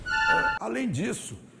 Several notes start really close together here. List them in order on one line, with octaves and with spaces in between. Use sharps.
F#6 F6 A5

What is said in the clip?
Uh, além disso,